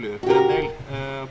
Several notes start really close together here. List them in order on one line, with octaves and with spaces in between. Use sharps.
F#4 G4 A#4